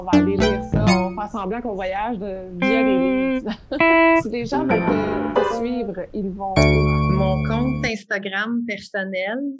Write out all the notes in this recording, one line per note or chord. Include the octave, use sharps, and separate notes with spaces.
F#2 D4
B1 A3 B4 G5
G#1 A2
F#3 F4 D#6 C#7 D#7
C4
E4
C3
A1 F3 A4 D7
D2 G2
G4 G#4 B4 C5 D5 B5
A#3
D2 C#6 D7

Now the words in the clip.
On va aller lire ça. On va faire semblant qu'on voyage via les livres. si les gens veulent te, te, suivre, ils vont où? Mon compte Instagram personnel,